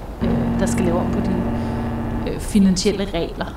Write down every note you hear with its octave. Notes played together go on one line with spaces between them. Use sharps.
F1 A#1 A#2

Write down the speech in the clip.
øh, der skal lave om på de øh, finansielle regler.